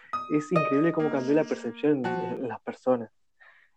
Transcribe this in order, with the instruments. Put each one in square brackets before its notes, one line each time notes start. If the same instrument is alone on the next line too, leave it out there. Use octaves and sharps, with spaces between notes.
[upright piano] D#6
[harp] D#5
[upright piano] A#3
F3 F#4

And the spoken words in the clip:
Es increíble cómo cambió la percepción en, las personas.